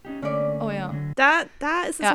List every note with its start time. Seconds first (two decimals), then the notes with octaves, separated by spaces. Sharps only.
0.05 C#4 D#4 G4
0.22 D3 A3 A#3 C#4 D5
0.91 D3 F#3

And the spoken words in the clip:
Oh ja. Da, da ist es ja.